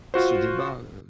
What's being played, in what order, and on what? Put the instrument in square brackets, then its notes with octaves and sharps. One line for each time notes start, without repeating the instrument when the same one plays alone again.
[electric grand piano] F4 F#4 C5